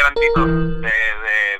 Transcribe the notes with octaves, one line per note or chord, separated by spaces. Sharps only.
A#4
E3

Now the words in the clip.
eventito de,